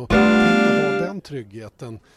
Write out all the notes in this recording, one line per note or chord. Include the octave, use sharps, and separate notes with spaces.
D#3 G3 A3 B3 D4 F4 F5